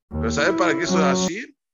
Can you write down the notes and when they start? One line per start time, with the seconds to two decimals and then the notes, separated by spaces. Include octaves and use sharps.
0.11 D#2
0.40 E4
0.87 F#3 C#4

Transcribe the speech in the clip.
Pero ¿sabes para qué soy Ashir?